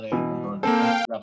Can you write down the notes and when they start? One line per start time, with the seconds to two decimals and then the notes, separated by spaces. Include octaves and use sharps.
0.12 B2 E3
0.63 A#3 C4 A4 C5 F5 G5